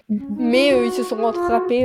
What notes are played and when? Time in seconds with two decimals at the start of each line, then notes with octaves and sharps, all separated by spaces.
0.18 C#4
0.34 D#4
0.51 F4
0.68 F#4
1.11 F#4
1.17 G#4
1.33 F4
1.50 F#4